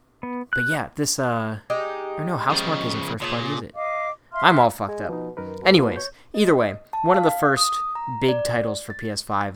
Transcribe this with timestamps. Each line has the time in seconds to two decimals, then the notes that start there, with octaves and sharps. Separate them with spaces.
0.23 B3
0.53 F#6
1.70 G#3 D#4 G4
2.50 C#3 F3
3.22 A#2 C#3 A5
3.74 D#5 F5 D6
4.31 E5 F5 C6 F6
4.89 G#3
5.09 B2 F3 D#4
5.37 F#2 D#3 A#4 B4
5.62 B2
5.79 A#3 F4
5.96 C#5 G6
6.35 D#5
6.93 A5
7.14 F5
7.57 D#6
7.95 A#5
8.29 D5
8.90 A6